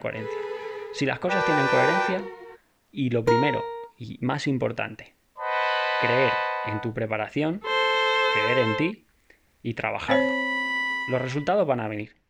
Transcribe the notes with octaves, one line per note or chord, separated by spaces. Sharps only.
G#4 A4 B4
F#4 A#4 B4 D5 G5 A5
A#4
B4 C5 D#5 F#5 A5 B5
A4 C5
C4 C5 C#5 B5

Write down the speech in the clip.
coherencia. Si las cosas tienen coherencia, y lo primero y más importante, creer en tu preparación, creer en ti y trabajarlo. Los resultados van a venir,